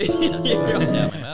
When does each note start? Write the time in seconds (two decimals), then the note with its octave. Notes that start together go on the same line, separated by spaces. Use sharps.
0.09 E4 F4 A4 C#5 E5 F5
0.31 E3
0.50 D4 E4 G#4 B4 D5
0.73 C#3 B3 D#4 A#4
0.88 D3 F#3 C#4 D#5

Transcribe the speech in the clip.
Da gidder jeg ikke å Ja. engasjere meg mer.